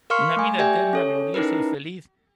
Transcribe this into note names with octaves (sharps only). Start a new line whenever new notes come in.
A#4 F5 C6 C#6 F6 C#7
A3 G#5
G4 D5 E5 G5 G#5 G6
C#4 A4 C#5
C#4 D#4 E4 A#4 B4